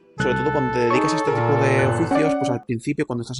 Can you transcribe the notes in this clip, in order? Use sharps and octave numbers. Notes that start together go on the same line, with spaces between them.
C2 A4 F#6
D#4 G#4 C#5 C#6
A#2 G#4 A#4
G1 F#6
C#4 D5 F#5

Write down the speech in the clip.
sobre todo cuando te dedicas a este tipo de oficios, pues al principio cuando estás